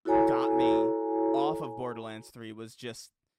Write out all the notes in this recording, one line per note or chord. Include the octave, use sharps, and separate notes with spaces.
E4 F#4 A4 C#5 G#5 A#5